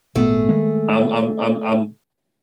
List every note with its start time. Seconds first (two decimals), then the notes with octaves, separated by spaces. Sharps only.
0.15 G#1 A#2 A3 B3 G#4
0.49 D#3 G#3 A#3